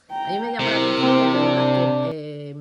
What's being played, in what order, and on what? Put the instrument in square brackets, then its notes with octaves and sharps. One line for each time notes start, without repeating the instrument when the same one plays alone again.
[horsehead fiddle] G5 A#5
[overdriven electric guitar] C3 [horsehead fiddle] E4 A#4
[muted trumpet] C4
D4